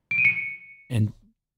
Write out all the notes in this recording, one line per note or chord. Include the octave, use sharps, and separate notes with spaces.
D7
D#7
C#7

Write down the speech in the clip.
and,